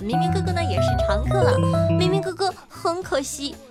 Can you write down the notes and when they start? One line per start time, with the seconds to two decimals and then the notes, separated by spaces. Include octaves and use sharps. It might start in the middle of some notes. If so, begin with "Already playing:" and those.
0.12 E3 F#5
0.29 F#2
0.45 F#2
0.61 F#2
0.77 B2 E5
0.88 F#5
0.93 C2
0.99 E5
1.09 C2 D#5
1.26 B2
1.31 D#5
1.42 G2 B4
1.52 C5
1.58 E3
1.63 C5
1.73 G2 E5
1.89 E3
2.06 D#3